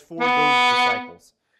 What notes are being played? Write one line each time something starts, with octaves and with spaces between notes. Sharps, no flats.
B3